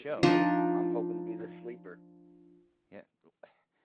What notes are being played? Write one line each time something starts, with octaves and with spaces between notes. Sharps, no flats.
F3 D4 D#4